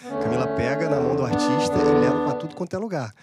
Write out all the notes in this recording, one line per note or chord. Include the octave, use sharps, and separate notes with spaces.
B3
E2 D3 A3 C#4
E2 D3
B3 D4
E2 D3 B3 D4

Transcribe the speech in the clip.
Camila pega na mão do artista e leva pra tudo quanto é lugar.